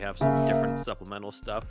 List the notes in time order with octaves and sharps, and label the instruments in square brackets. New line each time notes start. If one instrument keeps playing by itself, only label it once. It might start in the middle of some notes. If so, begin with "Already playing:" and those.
[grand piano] C#3 [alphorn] A#3 [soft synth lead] E5